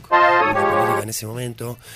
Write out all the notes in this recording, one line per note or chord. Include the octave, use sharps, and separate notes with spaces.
F4 C5 D#5 A5 C6
D2 G#2 A4 C#5 D#6
F3 G#3 G4 C#5